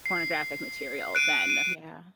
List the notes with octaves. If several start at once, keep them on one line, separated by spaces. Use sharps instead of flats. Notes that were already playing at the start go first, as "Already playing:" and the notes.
C7
F#6 D7 D#7
D7 D#7